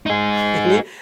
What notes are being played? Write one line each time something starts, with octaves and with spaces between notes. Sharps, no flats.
D#4 G#4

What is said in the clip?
یعنی